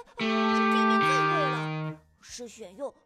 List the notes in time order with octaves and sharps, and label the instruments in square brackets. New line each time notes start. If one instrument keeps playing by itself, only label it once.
[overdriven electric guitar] A3 [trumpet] G4
[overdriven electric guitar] D#3